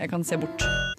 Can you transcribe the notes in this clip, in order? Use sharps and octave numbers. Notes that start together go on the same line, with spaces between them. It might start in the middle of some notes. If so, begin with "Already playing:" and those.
F3 E4 F4
F1 F#4 D5 D#5 F#6 F7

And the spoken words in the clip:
Jeg kan se bort.